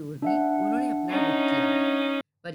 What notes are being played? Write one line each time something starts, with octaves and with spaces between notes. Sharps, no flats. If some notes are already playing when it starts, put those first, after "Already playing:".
D4 E5 F#5
C#4 D#4